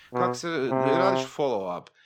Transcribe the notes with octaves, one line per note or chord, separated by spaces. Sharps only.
B2
C3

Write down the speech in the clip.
kak se radiš follow up,